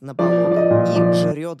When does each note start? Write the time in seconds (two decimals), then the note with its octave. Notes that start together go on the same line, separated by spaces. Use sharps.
0.19 F3 D5
0.45 F3
0.52 D5
0.57 D#5
0.71 A#2
0.95 F3 D5